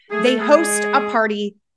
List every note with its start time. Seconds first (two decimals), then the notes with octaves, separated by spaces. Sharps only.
0.11 A3 G#4
0.26 A4
0.40 G#4
0.55 G#3 G#4